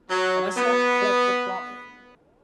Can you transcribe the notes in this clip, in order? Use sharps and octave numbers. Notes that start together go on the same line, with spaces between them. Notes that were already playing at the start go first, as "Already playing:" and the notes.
F#3
B3